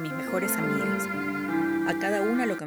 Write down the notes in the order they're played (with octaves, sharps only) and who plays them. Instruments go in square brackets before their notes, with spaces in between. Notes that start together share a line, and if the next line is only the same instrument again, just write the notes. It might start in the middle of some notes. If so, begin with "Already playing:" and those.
Already playing: [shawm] F4
[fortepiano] C4
A#3
A3
G3
G3
D3
[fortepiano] E3 [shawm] G4
[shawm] F4
G4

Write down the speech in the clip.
mis mejores amigas. A cada una lo que